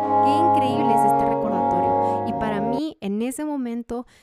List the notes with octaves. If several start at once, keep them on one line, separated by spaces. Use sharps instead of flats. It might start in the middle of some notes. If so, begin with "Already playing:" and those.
Already playing: G#2 G#3 C#4
C#3 A#3 C#4
G#2 F#3 A#3 C#4
D#2 C#3 A#3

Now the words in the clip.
Qué increíble es este recordatorio. Y para mí, en ese momento